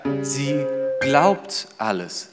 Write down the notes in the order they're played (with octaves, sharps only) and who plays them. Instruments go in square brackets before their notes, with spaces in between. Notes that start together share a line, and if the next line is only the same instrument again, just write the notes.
[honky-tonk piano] C#3 G3
[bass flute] C5
[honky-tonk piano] G6 C7 D7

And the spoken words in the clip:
sie glaubt alles.